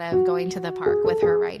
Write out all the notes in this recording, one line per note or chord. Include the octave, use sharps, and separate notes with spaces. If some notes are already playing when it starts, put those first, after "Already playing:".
F#4
G#4
A4
G#4